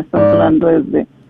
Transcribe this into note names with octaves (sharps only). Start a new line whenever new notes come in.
G#2 D5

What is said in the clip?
Estamos hablando desde,